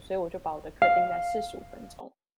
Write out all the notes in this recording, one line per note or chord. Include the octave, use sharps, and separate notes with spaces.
F5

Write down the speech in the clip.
所以我就把我的课定在四十五分钟。